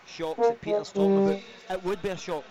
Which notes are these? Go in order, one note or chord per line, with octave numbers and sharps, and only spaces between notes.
A#3
G#3
G3